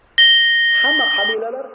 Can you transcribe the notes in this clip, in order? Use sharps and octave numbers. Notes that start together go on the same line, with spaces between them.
A#6 G7